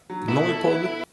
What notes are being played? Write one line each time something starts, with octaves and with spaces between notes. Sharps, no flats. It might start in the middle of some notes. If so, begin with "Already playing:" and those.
F#3
B2 B3 E4
A3 A4
B3 B4